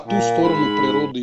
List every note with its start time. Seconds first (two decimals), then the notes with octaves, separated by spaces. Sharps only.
0.07 A#2
0.43 G#2 B5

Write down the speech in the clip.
ту сторону природы